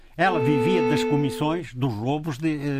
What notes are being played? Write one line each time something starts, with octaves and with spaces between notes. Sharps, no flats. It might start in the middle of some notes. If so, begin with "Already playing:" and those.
B3 A4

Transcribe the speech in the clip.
Ela vivia das comissões, dos roubos de,